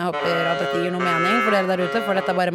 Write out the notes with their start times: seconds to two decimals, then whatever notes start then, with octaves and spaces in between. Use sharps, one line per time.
0.13 D3
0.20 C#3
0.99 C3
1.79 C#3
2.15 D3
2.19 C#3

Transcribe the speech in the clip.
Jeg håper at dette gir noe mening for dere der ute, for dette er bare